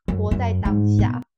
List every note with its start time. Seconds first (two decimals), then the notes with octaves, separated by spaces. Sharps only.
0.08 F#2
0.31 F#2
0.65 G#2
0.99 B2